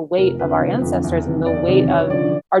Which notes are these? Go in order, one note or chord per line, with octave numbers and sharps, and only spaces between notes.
F1 A#4
F2 D3 B4
F1
F2 D3
E2
C3 D#3
E2 D5
C3 D#3
F#2 C#5
D3 F3 D5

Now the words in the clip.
weight of our ancestors and the weight of our